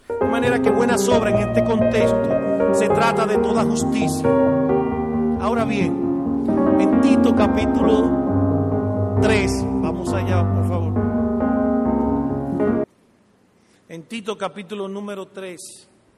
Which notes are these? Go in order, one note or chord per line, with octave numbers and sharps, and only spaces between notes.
A#4
F2 G#4 C5
C3
G3 G#4 C5
G3
A#1 D#5
A#1 D#5
A#2 D#5
A#1 C5 D#5
G3 A#4 C#5
C#3
C5 D#5
G3
A#4 C#5
G3
D#3 G#4 C5
G3
D#2 G4 A#4
D#3
F2
D#3
C3 A#4 C#5
D#3
D#2 G4 A#4
D#2
D#2
D#2
C#3
F3
C#3
D#2
G3 D#4
C#4
G3 C4 D#4
F2 A#3 C#4
F2
C#2 G#3 C4
C#2
C#4
F3 G#3 C4
C#3
G2 G#3 C4
D#3
G#1 G#3
G2
C2 G3
C2
C2
F3
G1
G2
G1
G1
D#2 G#3
D#2
D#2 G#3 C4
D#2
C#2
C#3
C#3
F3
G#3
A#3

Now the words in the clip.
De manera que buenas obras en este contexto se trata de toda justicia. Ahora bien, en Tito capítulo 3, vamos allá, por favor. En Tito capítulo número 3,